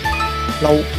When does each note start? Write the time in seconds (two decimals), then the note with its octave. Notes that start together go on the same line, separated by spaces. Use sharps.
0.05 A5
0.12 D#6
0.20 E6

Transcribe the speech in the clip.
เรา